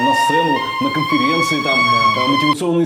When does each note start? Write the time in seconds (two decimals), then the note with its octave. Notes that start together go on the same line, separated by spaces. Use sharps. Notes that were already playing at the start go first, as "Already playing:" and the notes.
Already playing: A#5
0.56 C6
1.09 C#6
1.63 C#6
2.16 C6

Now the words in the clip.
на сцену, на конференции, там, да. э, мотивационные